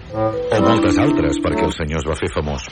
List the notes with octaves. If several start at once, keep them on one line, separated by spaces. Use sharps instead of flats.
A2 C5
B4
G3 C4 E4
D4
C3 E4
F#3 A3